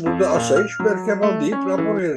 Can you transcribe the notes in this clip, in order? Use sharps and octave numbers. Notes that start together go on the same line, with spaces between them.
F2
A#2
F6
F#3
A3
C#4
E3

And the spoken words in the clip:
Burada asayiş Berkemal deyip rapor